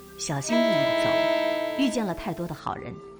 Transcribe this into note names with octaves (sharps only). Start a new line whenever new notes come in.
D#4 E4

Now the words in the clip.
小心翼翼的走，遇见了太多的好人。